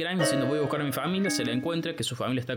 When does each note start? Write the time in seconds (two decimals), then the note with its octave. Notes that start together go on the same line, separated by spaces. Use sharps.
0.19 D#4 C5 C#5 E5 A#6 F#7
1.25 D4 G#6 C#7